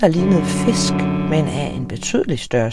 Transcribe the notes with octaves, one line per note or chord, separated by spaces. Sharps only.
F#2 D3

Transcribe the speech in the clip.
der lignede fisk, men af en betydelig større